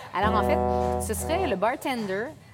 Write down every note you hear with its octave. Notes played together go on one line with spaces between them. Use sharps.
E2 B2 G3
B2